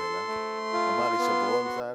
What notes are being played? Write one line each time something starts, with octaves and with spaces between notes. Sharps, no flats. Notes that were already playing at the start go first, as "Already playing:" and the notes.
Already playing: A4 C6
A3
F4
B3
F#4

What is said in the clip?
הנה, אמר איש הברונזה